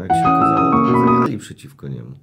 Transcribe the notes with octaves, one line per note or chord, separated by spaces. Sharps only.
E3 F#5
C#4 D#6
E3 E6
C#4 D#6
A#3 C#6
B2
B5
A#3 D#6